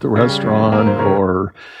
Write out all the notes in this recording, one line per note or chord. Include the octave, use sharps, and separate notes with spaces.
C#3
G3
F2
D#3
A#3 A#4
G#2 C5
C#3 A#4 C#5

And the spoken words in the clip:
the restaurant or,